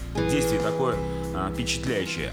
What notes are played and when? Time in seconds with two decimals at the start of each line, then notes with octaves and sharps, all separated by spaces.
0.15 E3 G#4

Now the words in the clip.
действие такое а, впечатляющее.